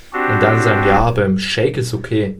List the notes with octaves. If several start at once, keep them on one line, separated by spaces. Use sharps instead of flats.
C4 D4 F#4 G4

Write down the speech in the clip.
und dann sagen, ja, aber im Shake ist okay.